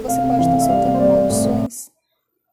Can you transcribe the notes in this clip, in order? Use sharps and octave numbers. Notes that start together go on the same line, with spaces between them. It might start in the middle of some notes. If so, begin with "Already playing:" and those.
Already playing: A3
C3 F5
C3
E3 F5
A3
E5
G3 F5
C3
C5
G3 D5
C3
A2 D5
A2